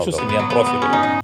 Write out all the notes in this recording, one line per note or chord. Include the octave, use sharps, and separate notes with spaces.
B3
B3
F#3
B3
B3
C#4
D#4
D#4